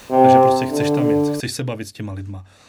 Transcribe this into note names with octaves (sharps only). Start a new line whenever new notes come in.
C3
D3
D3